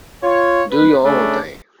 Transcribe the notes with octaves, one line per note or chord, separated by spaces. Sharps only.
F4 C#5
B4
C#3 A3 D4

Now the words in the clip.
do your own thing.